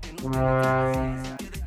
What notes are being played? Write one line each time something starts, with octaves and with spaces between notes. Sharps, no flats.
C3